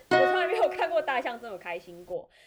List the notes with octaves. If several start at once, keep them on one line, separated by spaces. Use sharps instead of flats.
F#4 D#5